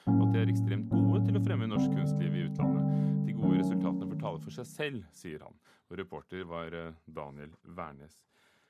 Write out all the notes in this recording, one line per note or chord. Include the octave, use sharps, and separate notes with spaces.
A2 F#3 A#3 C#4
A2 F#3 A#3 C#4
D3 G3 C4
D3 G3 C4
D#3 F#3 A3 C#4